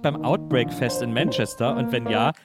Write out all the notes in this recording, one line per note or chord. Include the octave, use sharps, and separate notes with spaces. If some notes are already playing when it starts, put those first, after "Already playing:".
Already playing: A#3
D#3
A#1
C5
C5
A#3
A#3